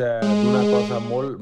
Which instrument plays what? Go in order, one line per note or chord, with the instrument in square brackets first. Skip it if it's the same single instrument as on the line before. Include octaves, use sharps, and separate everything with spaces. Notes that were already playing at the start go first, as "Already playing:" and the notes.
[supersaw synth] G#3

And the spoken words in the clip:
eh, d'una cosa molt,